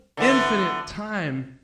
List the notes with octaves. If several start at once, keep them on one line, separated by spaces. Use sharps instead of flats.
D3 E3 B3